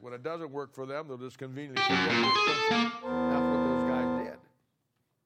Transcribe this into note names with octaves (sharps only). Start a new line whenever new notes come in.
G4
F#2
A#2
C6
G#4
A4
A#3
E2 B3 A#4 C5 A5